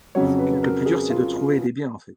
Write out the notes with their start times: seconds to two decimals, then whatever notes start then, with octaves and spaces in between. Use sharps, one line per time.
0.15 F2 C#3 F#3 C#5
0.39 B4
0.63 A#4
0.81 A#4
0.86 G#4
1.10 F4